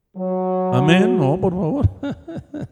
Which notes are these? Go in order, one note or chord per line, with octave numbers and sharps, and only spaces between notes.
F#3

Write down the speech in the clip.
Amén. No, por favor.